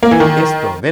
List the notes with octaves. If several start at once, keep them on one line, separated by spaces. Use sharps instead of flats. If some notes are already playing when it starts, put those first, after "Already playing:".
A#3
E3
D#3